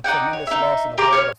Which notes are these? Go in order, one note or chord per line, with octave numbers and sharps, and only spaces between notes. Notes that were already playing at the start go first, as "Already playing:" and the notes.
D#4 D5 F#5 G5
C#5
D#4 E5
G4 A#4 C6 D6
C#5 F6